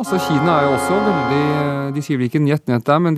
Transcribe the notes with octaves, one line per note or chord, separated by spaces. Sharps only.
F2 C#3 B3 C#4 F5 C6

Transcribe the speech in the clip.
Altså Kina er jo også veldig eh, De sier vel ikke njet, njet der, men